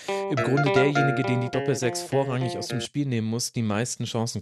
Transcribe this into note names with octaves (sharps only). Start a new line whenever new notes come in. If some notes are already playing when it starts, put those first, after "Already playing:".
G3
A#2 E5
F5
G3
F5
A#2 F5
G3
C#3
F3
C#3
F3
A#2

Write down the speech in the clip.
im Grunde derjenige, den die Doppel-6 vorrangig aus dem Spiel nehmen muss, die meisten Chancen